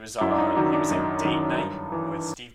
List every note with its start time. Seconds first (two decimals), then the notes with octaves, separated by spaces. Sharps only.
0.21 F#2 E4
0.31 D4
0.38 D#4
0.55 D#3 F#3 D4
0.73 D4
0.89 F#2 D#4
1.25 D#3 F#3
1.58 G2
1.92 E3